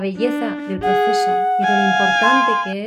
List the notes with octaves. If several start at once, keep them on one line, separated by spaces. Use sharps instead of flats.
D4
G#4 F#5
F5 G#5
C6